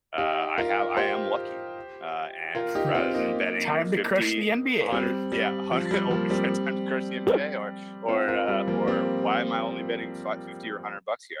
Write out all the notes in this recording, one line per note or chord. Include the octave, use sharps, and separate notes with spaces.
D#4 G4
F4 A#4
G4 C5
F4 A#4
D#4 G4
C4 F4
A#3 D#4
G3 C4
G3
F3
G3
F3 A#3
G3 C4
C4 F4
F4 A#4
G3
F3 A#3
G3 C4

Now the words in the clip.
Uh, i have i am lucky uh, and rather than betting time to 50, crush the NBA. 100, yeah, 100, oh, yeah, time to crush the NBA, or or uh, or why am I only betting 50 or 100 bucks here?